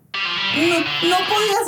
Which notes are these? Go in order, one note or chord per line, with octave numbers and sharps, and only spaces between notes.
G3
F3
G3
A#2
C#3
D3
E3
G3
F3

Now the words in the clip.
no, no podía